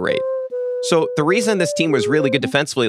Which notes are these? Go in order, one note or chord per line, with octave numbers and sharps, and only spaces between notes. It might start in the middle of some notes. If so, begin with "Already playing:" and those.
C5
B4
B4
B4
D5
G#4
C5
C4